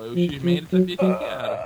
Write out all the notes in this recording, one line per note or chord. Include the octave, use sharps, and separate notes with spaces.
F3
F3
F#3
F#3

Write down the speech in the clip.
O X-Men ele sabia quem que era.